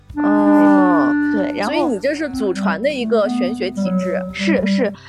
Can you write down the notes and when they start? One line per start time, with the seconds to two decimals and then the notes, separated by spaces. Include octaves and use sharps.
0.16 D4
0.46 D4
2.30 C4
2.53 G3
2.99 A3
3.23 B3
3.77 G3
3.84 F#3
4.37 G3
4.60 G3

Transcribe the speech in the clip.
哦，对，然后所以你这是祖传的一个玄学体质，是是，